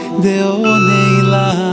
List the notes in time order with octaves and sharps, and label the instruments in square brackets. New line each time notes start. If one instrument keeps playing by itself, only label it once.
[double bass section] C3 [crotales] E6 E7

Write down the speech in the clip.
de onei la